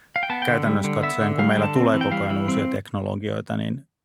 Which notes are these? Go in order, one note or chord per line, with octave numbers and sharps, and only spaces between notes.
F5
G5
B3 A5
G5
D3
G3
D3
B3 E5
D3
G3 F5
G5
D3
A5
C4
E3
G5
G3 F5
E3
C4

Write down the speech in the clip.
käytännössä katsoen, kun meillä tulee koko ajan uusia teknologioita, niin